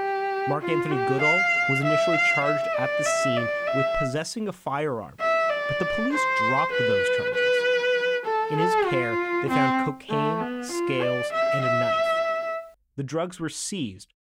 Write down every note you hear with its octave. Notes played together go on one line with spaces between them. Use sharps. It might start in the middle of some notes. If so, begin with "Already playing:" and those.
Already playing: G4
F4
G4
F5
E5
F5
E5
D5
E5
D5
E5
E5
D5
C5
B4
B4
A4
A4
F4
C4
A3
B3
F4
D5
E5
E5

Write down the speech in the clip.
Mark Anthony Goodall was initially charged at the scene with possessing a firearm, but the police dropped those charges. In his care, they found cocaine, scales, and a knife. The drugs were seized,